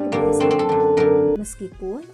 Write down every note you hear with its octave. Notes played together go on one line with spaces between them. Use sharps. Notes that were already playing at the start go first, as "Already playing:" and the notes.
Already playing: G3 C4 D4
G2 D3 A#3
F#2 D3 C4
C4
A4
F#2 D3
F#2 D3 A#4